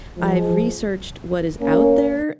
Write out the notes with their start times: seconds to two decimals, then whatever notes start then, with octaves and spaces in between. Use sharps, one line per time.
0.16 F3 G#3
1.60 A#3 C#4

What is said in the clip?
I've researched what is out there